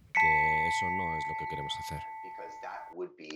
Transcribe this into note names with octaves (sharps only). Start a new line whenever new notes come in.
A5 B6 C#7